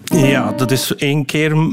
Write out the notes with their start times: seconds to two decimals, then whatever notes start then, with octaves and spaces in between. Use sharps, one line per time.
0.11 G2 D#3 B3 D#4
0.23 D4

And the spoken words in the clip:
Ja, dat is één keer